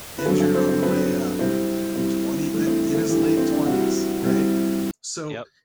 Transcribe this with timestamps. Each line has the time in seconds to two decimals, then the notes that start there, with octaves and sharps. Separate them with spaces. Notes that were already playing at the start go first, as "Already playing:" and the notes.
0.18 B4
0.26 G2 F#3 C4 A4
0.40 A4
0.54 C4 C5
0.69 C4 C5
0.83 G2 F#3 B3 C4 B4
1.39 C3 G3 C4 E4 C5
1.96 C3 G3 C4 E4
2.53 G2 E3 A3 E4
2.67 C4 C5
2.95 A4
3.09 G2 E3 A3 E4 G4
3.23 A4
3.37 C4 C5
3.52 D4 D5
3.66 C3 G3 C4 E4 F#4 F#5
4.22 C3 G3 C4 E4